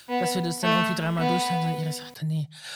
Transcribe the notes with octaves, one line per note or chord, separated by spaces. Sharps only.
B3
A3
B3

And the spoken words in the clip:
dass wir das dann irgendwie dreimal durchtanzen. Und Iris sagte, nee,